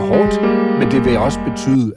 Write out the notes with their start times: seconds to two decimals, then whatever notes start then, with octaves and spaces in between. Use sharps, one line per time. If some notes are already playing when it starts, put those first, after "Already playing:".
Already playing: G3
0.13 G#3
0.43 G3 A#3